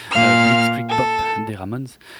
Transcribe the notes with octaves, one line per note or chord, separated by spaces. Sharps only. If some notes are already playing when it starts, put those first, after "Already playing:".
A#2 F5 F6
A4